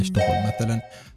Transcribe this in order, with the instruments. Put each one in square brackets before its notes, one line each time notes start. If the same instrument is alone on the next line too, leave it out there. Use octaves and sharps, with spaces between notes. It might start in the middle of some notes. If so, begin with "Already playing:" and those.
[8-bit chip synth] C5 D#5 F#5